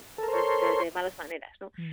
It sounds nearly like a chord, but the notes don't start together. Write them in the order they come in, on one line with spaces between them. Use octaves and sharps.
A4 A#4 C5 C#5 C6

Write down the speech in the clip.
pues de, malas maneras, ¿no?